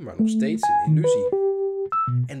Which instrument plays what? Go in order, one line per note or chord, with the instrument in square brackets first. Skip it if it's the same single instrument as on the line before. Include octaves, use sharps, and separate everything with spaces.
[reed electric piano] A3
G#5
D#3
B4
G4
E6
B2